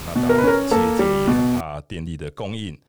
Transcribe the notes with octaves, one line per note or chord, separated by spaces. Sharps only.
B2
A#4
B4
C#4 A#4
A#3 A4
G3
B2